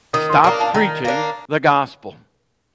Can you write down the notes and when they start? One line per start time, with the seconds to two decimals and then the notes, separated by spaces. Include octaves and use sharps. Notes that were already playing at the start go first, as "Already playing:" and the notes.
0.13 D#3 D#6
0.29 C6
0.44 A#3 D4 A#5
0.60 A5
0.74 D#3 A#5
1.05 A#3 D4